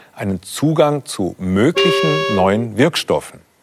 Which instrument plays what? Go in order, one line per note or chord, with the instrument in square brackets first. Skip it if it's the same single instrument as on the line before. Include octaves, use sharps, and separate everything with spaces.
[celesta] G4 D7 F7 [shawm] C#5